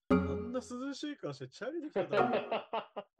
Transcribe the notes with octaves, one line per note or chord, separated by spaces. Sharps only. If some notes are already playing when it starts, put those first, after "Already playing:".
F2 F#3 G#4 C#6 F6 D7
A#3 B3 F#4 G#4 A#4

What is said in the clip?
あんな涼しい顔してチャリで来てたんだ。